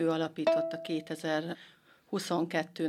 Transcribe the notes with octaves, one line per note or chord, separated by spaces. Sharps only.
E4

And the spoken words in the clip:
Ő alapította 2022.